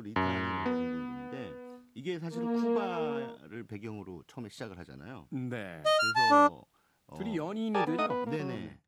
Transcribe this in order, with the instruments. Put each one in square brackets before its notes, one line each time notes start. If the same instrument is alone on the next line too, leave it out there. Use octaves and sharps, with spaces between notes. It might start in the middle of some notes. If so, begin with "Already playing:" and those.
[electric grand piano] F#2
B3
[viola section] A#3
[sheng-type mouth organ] D#5
F6
A5
D4
[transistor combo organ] G4 G#4 A#4 D5 G#5 A5
B3
A3 D#4 D#5 F#5 D#6
B3 B4
A#3
F#3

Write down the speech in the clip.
리타는 여자 주인공 이름인데 이게 사실은 쿠바를 배경으로 처음에 시작을 하잖아요. 네. 그래서 어, 둘이 연인이 되죠? 네네. 네.